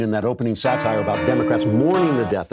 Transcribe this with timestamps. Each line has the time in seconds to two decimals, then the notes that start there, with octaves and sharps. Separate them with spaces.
0.64 D#3 D4 E4
1.14 C3 A#3 D#4 C5
1.94 E3 F#3 G#3 F#5